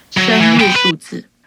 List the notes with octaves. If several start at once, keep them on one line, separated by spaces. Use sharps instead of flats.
F#3
E3
B3 G5
B4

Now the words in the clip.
生日数字，